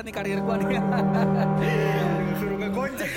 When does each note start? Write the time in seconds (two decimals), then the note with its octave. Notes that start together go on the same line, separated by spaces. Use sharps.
0.10 D#3 F#3 G3